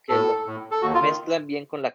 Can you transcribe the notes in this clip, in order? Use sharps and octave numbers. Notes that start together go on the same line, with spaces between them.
A2 A4
A2
A4
D#2 F#4
F4
D#3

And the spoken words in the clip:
que lo mezclan bien con la